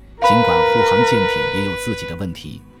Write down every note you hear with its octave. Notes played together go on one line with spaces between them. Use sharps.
A#4 B4 F5 B5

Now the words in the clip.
尽管护航舰艇也有自己的问题。